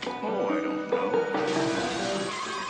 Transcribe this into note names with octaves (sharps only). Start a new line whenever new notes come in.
B3 B4
G3
D#4
G3
B3 B4
G3 A#4
D#4 G4
G3 E4
B3 F4
G3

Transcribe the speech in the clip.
Oh, I don't know.